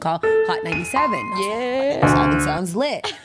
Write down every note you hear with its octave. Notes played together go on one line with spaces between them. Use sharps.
A4
D#7
C6
D2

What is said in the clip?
called Hot 97. I was like, Yeah. Hot 97 sounds lit.